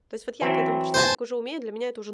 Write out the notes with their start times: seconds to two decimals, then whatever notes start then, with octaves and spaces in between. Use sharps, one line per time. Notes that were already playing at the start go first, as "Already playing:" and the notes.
0.41 E3 F#3 C4
0.94 C5 G#5 A5